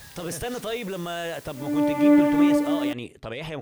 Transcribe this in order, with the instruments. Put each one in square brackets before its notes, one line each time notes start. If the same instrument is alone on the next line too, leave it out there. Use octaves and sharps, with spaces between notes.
[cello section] D4